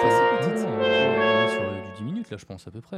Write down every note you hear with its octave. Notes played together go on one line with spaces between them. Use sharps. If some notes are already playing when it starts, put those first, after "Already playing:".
Already playing: A#2 F3 A#3 A#4
A#2 F#3 A3
C5
C#5